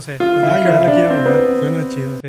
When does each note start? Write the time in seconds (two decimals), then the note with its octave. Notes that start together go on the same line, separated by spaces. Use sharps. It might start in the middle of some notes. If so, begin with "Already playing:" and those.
0.20 F4
0.43 E4
0.65 E4
0.88 D4
1.10 C4
1.25 B3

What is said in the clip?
sé. que ya la quiero ver. Suena chido. Sí.